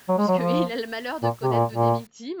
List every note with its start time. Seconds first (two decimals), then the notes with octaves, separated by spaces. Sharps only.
0.09 F#3
0.18 G#3
0.28 F#3
0.37 F3
1.23 A#2
1.43 C3
1.53 A#2
1.74 A#2